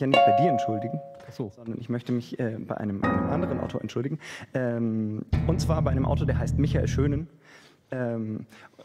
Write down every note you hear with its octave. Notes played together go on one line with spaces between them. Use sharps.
C#5 F5
A1 F2 B3 C#4 D#6 A#6
E1 D#2 A2 D3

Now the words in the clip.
ja nicht bei dir entschuldigen, so. sondern ich möchte mich äh, bei einem, einem anderen Autor entschuldigen. Ähm, und zwar bei einem Autor, der heißt Michael Schönen. Ähm,